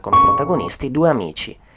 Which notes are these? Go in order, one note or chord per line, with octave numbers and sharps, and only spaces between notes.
C#6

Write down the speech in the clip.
come protagonisti due amici,